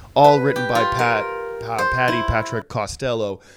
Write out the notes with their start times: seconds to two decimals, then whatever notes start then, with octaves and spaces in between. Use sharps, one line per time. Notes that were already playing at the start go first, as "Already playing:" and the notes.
0.24 B4
0.56 G4
0.75 F4
0.99 A#4
1.78 C5
2.08 E4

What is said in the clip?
All written by Pat, Patty Patrick Costello,